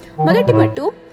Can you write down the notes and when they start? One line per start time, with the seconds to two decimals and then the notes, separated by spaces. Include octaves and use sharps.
0.18 D#3
0.29 F#3
0.35 G3
0.47 B2
0.51 A2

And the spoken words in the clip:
మొదటి మెట్టు